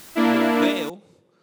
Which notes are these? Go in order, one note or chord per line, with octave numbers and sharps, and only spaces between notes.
A#3 D4 E4